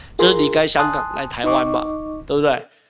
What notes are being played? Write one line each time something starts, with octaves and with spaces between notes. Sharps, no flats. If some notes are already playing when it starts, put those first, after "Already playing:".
F4 G#4 A#4 A#5 C6
G#5 A5 C6 D#6 F#6
D#4 D#5 C#6 D6